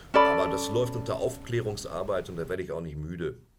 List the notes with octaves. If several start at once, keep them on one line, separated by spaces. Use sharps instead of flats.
C#4 A4 D5 B5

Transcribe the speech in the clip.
Aber das läuft unter Aufklärungsarbeit und da werde ich auch nicht müde.